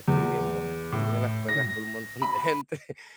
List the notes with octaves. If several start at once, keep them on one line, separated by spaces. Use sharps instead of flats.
E2
A2
A#6
B5